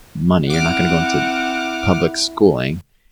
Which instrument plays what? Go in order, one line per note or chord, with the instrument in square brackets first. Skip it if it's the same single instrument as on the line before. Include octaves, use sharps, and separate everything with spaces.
[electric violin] C4 F#5 [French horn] E4 [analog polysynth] D6 F6